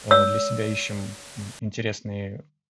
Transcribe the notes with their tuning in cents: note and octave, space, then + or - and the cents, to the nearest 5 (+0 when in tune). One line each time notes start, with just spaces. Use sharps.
C#5 +35 E6 +0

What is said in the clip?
э, для себя ищем интересные